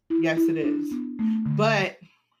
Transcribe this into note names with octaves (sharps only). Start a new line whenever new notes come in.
E4
E4
D4
B3
A3
D3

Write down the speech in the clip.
Yes, it is. But